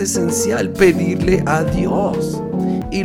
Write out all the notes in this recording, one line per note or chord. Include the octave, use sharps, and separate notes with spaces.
A#3 C#4 A#4
A4
A#4
D3
F#3 A#3 C#4
D3 A4
C5
F#3 A#3 C#4
B4
D#3 A#4
A4
F#3 A3 C4